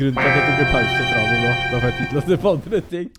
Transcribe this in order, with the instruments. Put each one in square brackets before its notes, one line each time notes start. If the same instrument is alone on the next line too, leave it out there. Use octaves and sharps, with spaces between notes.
[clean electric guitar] F2 C3 [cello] F#4 G5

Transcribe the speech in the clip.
grunn til at jeg tok en pause fra det nå. Da får jeg tid til å se på andre ting.